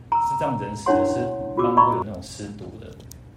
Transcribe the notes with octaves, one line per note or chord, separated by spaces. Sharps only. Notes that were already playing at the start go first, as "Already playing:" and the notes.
A#5 E6
C#4 D4 E4 C#5 F#5 C6
F4 F#4 D6 E6
D5 D#5 A#5 B5 C#6 D6